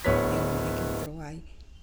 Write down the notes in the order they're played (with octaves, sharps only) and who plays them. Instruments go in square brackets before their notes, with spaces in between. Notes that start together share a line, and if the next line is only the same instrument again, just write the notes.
[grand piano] D1 B3 B4 C#5 B6